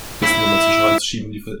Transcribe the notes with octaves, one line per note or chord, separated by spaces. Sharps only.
E4